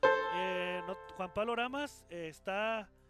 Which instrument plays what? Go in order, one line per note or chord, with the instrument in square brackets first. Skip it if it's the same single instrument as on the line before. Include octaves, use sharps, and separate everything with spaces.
[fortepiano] A4 C5